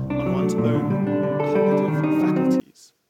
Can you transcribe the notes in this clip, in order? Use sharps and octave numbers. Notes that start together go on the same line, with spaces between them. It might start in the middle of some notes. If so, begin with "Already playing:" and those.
Already playing: C2
D4
F#3
A3
A#2
D3
G3
D4
D3
A4
G3
D4
D#3
D#4
F#3
C4